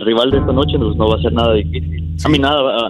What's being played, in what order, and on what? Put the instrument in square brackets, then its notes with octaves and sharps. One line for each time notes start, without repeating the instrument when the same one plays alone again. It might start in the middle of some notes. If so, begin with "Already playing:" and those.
[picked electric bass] G#1 E2 G#2 D3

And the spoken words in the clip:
rival de esta noche pues, no va a ser nada difícil. A mí nada,